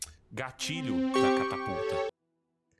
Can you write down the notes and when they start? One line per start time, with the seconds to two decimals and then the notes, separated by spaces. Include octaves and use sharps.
0.57 C4
1.14 G4 C#6
1.62 A4 C#5